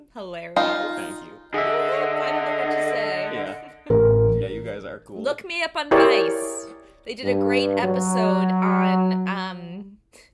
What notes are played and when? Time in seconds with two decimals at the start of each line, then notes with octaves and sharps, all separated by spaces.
0.56 D#4 F4
1.54 D3 G#4 D#5 E5
3.90 A1 A#4
5.91 E4 G4 G#4 A#4 C#5 D5
7.24 G2
7.82 F#3